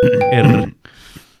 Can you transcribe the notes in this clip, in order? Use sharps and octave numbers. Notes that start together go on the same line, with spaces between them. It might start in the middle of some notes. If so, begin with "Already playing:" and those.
Already playing: B4
G5